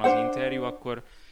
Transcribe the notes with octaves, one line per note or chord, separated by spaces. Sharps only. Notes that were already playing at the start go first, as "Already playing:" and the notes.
D4 F#4 C5 F#5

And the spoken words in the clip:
az interjú, akkor